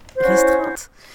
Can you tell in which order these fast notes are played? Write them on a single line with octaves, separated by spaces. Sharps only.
C5 F#4 C#4 E4